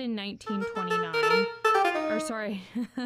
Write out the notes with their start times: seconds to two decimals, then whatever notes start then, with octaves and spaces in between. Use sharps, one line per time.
0.47 A4
0.61 A#4
0.76 A4
0.91 A4
1.14 A#4
1.23 A4
1.30 A#4
1.65 A4
1.75 G4
1.85 F4
1.95 D#4